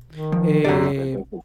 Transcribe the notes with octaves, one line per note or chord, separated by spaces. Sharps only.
D#3
F3
F#2 C3 D5 F#5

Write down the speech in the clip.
eh,